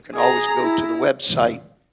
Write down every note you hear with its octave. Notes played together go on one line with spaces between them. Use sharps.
G#4 A#5
E4